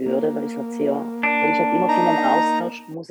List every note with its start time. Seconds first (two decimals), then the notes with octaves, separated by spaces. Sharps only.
0.06 A#3
1.23 D4
1.89 D#4 A#5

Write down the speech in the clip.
würde, weil ich halt sehr, weil ich halt immer finde, ein Austausch muss